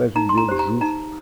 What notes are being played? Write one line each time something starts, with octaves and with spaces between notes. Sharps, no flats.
D#4 A#5
C6
A#5
G4 C5
A#5
D#4 A#5